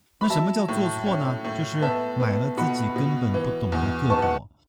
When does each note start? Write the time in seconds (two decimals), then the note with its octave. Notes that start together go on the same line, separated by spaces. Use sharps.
0.21 B5
0.29 F#3 E5 A5
0.68 A2
1.06 C#4
1.44 A2
1.82 B3 E5 A5
2.20 B3
2.57 B2 F#5 B5
2.96 B2
3.34 E3
3.72 E2
4.10 B3 A5 C#6
4.22 F#5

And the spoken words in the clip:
那什么叫做错呢？就是买了自己根本不懂的个股。